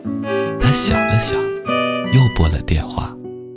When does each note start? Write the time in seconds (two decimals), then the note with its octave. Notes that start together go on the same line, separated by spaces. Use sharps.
0.24 C#4 G4
0.60 B3
0.92 E5 G#5
1.25 G4
1.67 D5 D#5
2.06 B5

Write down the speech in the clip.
他想了想。又拨了电话，